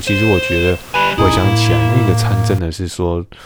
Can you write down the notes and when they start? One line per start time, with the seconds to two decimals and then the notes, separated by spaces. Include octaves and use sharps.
0.07 C5
0.94 G3 B4 G#5
1.18 E1 A#1 C#4 D#4 E4 G#4
1.43 A2 A#3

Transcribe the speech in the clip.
其实我觉得回想起来，那个餐真的是说